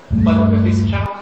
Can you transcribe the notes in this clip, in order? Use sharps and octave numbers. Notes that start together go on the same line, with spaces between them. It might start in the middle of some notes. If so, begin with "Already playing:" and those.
D#1 G2 A3